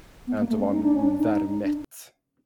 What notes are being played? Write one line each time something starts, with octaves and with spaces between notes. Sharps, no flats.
B3
A#3
A3
C#4
D#4
D4
C#4
D4
D#4
D4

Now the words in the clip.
Antoine Vermette.